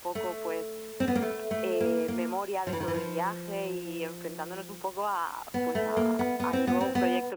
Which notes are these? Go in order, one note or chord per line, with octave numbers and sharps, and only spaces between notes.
A3
C4
B3
A#3
A3
A3
A#3
A#3
F3
E3
D#3
E3
F3
B3
A3
A#3
B3
B3
C4
B3
C4
B3